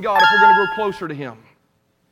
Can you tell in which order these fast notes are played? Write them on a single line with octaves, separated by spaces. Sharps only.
A5 G#6 F6